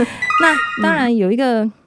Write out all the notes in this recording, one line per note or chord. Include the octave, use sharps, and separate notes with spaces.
B6
D#6
F6
A#6